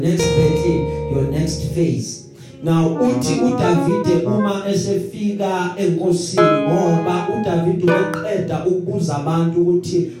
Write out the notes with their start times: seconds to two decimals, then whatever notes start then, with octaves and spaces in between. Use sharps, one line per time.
0.19 D2 A#4
2.95 D4
3.09 B2
3.23 D#3
3.37 A#3
3.50 B3
3.63 A4
3.75 C#4
3.89 B4
4.03 D#4
4.24 B2
4.39 C5
6.37 G#3 E6
6.65 G#5
7.88 E3 D#4 B4 D5